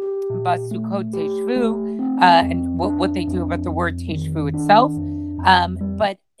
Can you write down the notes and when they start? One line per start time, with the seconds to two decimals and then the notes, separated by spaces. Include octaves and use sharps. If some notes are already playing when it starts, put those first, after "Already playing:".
Already playing: G4
0.30 A#2
0.71 A3
1.14 G4
1.56 A3
1.99 C4
2.41 F2
2.84 D4
3.27 F2
3.69 F2
4.11 D#3
4.54 D4
4.97 F2
5.38 F2
5.81 G3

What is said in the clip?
basukot teshvu uh, and what, what they do about the word teshvu itself. Um, but